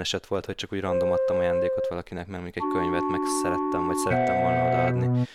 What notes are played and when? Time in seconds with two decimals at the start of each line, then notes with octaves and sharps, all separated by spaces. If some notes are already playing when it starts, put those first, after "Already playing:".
0.88 C5
2.61 D4 F#4
4.11 B2 C5 E5 F#5